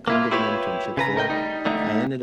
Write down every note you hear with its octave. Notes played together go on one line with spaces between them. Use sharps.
A#3 E4 F4
E4 F4 G4 B4 C#5
C#3 B4 A#5
A3 A#4 D#5 G5
G3 D#4
D3 G3 A3 D#4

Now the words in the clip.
couldn't get an internship for. I ended